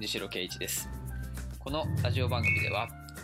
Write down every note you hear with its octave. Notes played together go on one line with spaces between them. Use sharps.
B1
F#2 A2 D3
C#7 D#7 E7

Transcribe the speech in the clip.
西野圭一です。このラジオ番組では、